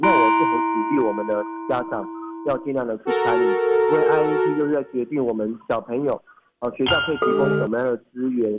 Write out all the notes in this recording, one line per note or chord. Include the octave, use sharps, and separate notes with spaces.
E4 A#5 C6 F#6 D7
F#4 A4 A#4
F6 F7 G7
D3 G#3 G4 A4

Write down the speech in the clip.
那我是很鼓励我们的家长要尽量的去参与，因为 IEP 就是在决定我们小朋友。呃，学校可以提供什么样的资源？